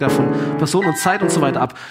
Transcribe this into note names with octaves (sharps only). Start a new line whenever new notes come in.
B2 D3 E3 A3 C#4 G#4
G5 B5 G6 A#6 B6
E3 F#3 F4 G4